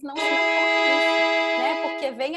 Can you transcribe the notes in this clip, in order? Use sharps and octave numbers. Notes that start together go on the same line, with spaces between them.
E4 G#4